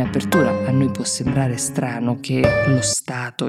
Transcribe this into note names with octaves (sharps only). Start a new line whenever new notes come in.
G2 F3 G#3
C5
C#3 C4 C#4
G#2 D5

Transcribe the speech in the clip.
apertura. A noi può sembrare strano che lo Stato,